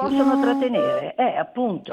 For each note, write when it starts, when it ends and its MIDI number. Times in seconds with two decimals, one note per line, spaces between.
0.09 0.62 61
0.73 0.99 74